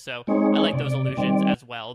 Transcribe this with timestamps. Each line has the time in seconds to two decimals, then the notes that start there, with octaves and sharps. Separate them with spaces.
0.27 G#3 C4 D#4 C#5
0.73 C3 D5
1.17 D#3 G3 C4